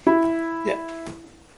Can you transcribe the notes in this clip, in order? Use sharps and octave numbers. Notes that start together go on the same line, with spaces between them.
E4